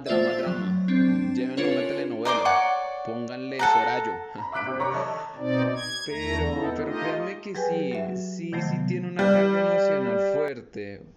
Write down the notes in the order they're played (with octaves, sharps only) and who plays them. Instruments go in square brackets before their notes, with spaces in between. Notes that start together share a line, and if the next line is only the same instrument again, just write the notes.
[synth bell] A3 F4 C5 D5 E5
F#3
C4 D4
C#4 D4 F4 A#4 B4 C#5
[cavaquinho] A#4 D5 C6 D6
C#5 D5 F#5
A4 F#5 A#5
[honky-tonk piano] A#5 B5
E5 D6 F#6 B6 D7
C3 G4
C#5 A#5 C#6 D6
A4 D#5 E5
[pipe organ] B2 C4 D#4 D5
G#6
E2 A3 A#5
B3 D#4 E4 A4
A3 D#4 F4 G4 D#5
[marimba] F#3 G4 G#4 B4 G5 G#5
F#3 F#4 E5
C3 D#3 F3 F#3 A3 B3
[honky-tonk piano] G3